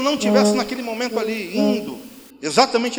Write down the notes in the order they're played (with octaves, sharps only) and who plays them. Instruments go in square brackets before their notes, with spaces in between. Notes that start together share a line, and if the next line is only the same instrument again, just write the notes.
[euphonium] G#3
A3
G#3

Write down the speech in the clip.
não tivesse naquele momento ali, indo exatamente